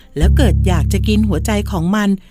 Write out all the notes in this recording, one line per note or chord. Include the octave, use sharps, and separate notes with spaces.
C#2 G#2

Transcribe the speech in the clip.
แล้วเกิดอยากจะกินหัวใจของมัน